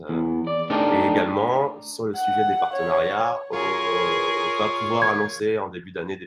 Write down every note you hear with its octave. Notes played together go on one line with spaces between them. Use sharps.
E2
D5
A3 D4 D#4 G4 G#4 A#4
F#5
C#5
F4 G#4 A#4 C#5
G#6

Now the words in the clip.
Euh... Et également, sur le sujet des partenariats, on va pouvoir annoncer en début d'année des